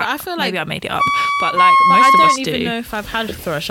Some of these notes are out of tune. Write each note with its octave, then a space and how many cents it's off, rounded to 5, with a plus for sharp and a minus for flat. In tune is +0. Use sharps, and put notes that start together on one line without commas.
C#6 +45
C#6 -45